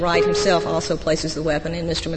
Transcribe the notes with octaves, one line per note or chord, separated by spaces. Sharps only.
G#4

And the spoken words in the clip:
Wright himself also places the weapon in Mr.